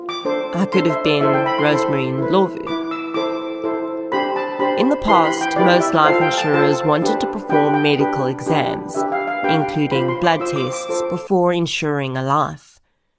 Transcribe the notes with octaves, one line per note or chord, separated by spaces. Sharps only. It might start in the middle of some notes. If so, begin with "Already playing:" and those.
Already playing: F4
D6
D4 A4 C5
D4 A4 C5 C6
E5
D5
E4 A4 C5 E5
G5
B5
C6
E4 A4 C5
E4 B4
E4 B4 D6
E6
E4 A4 C5 D6
E4 A4 C5
D4 G4 C5 B5
A5
D4 G4 C5 B5
E4 G4 B4 C6
B5
G5
E4 G4 B4 D5
E5
F4 A4 C5 F5
G5
A5
F4 A4 C5 A5
D4 G4 B4
D4 G4 B4 G5
G5
D4 G4 B4
D4 G4 B4
D4 G4 B4 E5
F5
F5
D4 G4 B4 G5
F4 C5 B5
C6
D6
F4 C5 E6
D6
D6
F4 A4 C5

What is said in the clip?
I could have been Rosemary Ndlovu. In the past, most life insurers wanted to perform medical exams including blood tests, before insuring a life.